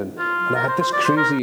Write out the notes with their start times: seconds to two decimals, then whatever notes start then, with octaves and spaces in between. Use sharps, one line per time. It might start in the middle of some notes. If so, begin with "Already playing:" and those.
0.19 F4
0.55 A#4
0.68 C5
0.80 C5
0.93 D5
1.05 C5
1.17 A#4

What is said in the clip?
and, and I had this crazy